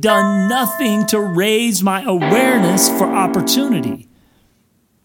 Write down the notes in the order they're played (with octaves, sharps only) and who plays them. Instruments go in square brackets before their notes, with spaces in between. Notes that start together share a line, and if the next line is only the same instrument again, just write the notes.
[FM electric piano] E5 C6 A6
[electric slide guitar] A#3 C#4 E4 G4